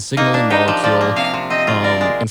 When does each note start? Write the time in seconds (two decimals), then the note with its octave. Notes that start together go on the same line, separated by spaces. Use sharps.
0.17 A#3 D#4
0.34 D4
0.50 D#4 G4
0.68 F3
0.83 F3 D5
1.01 A#3
1.17 C3 F5
1.34 C3
1.50 C4 D#5
1.67 F4
1.83 A#4 D5
2.01 G#3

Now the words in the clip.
signaling molecule, um, and